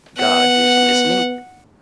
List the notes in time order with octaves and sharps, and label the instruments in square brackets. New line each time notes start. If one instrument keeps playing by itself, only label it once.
[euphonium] B3 [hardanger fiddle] F#5